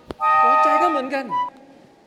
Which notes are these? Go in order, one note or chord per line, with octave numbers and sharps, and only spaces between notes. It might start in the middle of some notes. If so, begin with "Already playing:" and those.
D#5 G5 A5 D#6
B5